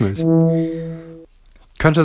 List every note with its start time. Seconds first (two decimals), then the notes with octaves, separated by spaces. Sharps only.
0.17 E3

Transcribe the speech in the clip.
nicht. Könnte